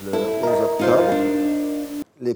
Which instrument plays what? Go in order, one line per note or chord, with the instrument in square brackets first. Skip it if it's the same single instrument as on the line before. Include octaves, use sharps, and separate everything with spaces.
[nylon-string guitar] E4 [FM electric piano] A4
[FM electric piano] A#4 D#5
[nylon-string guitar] D#4 F4 C5
D4